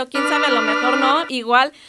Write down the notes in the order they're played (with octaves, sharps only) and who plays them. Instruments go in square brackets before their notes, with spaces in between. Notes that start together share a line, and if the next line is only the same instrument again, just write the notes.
[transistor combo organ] D4 B4 F6